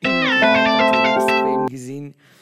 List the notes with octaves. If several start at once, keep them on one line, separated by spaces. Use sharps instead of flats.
C4 E5
A4
A3 B4
C5
D5
C4 E5
E5
F5
G4
E5